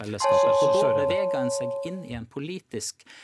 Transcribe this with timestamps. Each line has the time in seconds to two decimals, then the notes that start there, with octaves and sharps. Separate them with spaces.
0.20 C#5 G#5 A5 C6